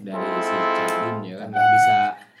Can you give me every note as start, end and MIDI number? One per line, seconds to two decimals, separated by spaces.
0.14 1.29 56
0.14 1.29 60
0.14 1.29 64
0.14 1.29 65
0.14 1.29 69
1.55 2.08 78